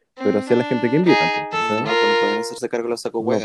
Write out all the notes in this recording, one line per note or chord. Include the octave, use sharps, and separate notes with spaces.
C4
D4
D#4 G#4
A4 E6
F4 A#4